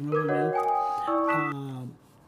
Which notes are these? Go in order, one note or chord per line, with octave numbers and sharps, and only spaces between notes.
A#4 B4 D6 G#6
F#4 A#4 C#5 D#5 F#5
G5 G#5 D#6
E4 D5 C#6 E6
A5 D#6 F#6 B6 E7